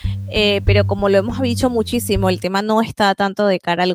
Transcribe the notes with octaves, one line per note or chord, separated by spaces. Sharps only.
G2
G2
G2
G#2
G2
F2
G2
G#2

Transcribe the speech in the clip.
Eh, pero como lo hemos dicho muchísimo, el tema no está tanto de cara al